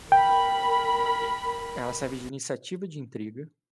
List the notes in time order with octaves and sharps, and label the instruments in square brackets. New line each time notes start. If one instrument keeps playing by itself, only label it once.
[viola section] A#4 B5 [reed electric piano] G5